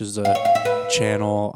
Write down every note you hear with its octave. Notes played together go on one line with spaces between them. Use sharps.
F5
C#5
F5
E5
B4